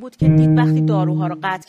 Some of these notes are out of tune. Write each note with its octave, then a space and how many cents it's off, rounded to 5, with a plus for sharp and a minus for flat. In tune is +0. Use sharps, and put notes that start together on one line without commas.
D#3 +5